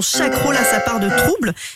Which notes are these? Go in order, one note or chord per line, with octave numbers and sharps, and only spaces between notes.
C3
A1 D#3 B5
E4 F4 G4 A4 C5 C#5
D#3 E3 A#3 B3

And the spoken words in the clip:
Chaque rôle a sa part de trouble.